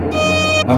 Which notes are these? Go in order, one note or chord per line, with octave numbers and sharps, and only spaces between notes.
D#5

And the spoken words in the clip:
na